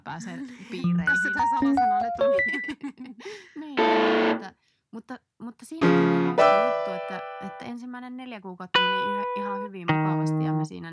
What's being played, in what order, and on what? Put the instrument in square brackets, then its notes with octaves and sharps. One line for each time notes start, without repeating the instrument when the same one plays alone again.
[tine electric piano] F3
F#6
A#5
C#4
F#5
F5
C#5
B6
[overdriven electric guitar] A#2 A4
[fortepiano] C#3 F3
B4 D5 E5 G5 D6 E6
[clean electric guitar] B4
D#3